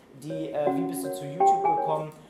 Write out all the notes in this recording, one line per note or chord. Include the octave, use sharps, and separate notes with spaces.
F#4 A#4 C#5
C#4 F#4 F#5
F#4 A#4 C#5
F4 G4 G5
G#4 G#5
A#4 C#5